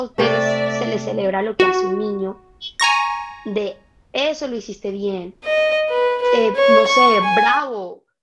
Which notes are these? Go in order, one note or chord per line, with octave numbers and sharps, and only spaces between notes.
C3 A3 D5 E5
F#4
G#5 A#5 C#6 A#6
D#5
B4
B4
C#5
C#6
G#5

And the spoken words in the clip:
veces se le celebra lo que hace un niño de eso lo hiciste bien, eh, no sé, bravo,